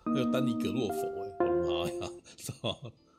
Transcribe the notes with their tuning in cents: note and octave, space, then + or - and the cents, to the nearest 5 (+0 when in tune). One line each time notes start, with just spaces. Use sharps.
A#3 +30 D#4 +0 D#6 +0
G4 +0 F5 +0
F4 +0 C5 +0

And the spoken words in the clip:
还有丹尼格洛佛，哎，我的妈呀，知道吗